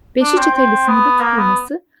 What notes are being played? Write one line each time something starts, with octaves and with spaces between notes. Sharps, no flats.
D4
C4
C4
B3
A#3
B3